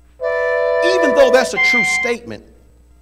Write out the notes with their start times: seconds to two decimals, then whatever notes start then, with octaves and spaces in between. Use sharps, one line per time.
0.22 B4 D5 E5
1.55 F#5 G5 C6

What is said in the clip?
Even though that's a true statement,